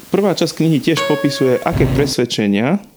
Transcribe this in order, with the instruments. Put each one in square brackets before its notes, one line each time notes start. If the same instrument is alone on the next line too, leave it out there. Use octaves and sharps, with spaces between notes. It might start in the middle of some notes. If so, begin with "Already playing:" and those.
[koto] C#5
[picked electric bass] G#1 C#2 C3